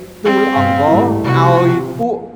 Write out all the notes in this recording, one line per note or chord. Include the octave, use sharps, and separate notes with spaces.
C4
G2 F5
G#2 G3 A3 E4
C3 F#4